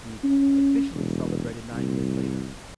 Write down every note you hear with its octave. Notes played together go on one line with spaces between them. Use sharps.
C#4
E1
C2